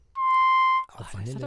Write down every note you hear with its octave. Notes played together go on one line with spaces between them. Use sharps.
C6